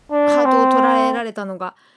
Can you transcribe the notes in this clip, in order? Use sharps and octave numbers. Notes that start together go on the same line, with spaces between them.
D4
C4